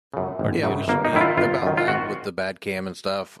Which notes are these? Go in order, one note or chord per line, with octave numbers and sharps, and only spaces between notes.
F#2 C#3
G#1
F#2 C#3
G1 A#3
D#4
F#2 D#3 E4
F4
G1 F4
F#2 D#3
F4
G#1 F#4